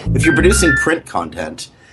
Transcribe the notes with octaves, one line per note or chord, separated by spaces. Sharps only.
A1
G6
C2
F6
A6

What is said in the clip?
if you're producing print content